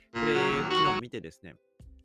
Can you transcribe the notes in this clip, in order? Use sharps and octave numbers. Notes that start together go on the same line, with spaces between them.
A#2
F#3
D#2
F#4
F#3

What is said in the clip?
これ、昨日見てですね、